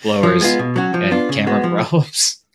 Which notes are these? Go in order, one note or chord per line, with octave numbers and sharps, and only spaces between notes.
F3
G#3 B3 F4
B2
F#3 C#4 F#4
F3
B3 D4 F4
C#3
G#3 B3 F#4
F3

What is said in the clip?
blowers and camera problems.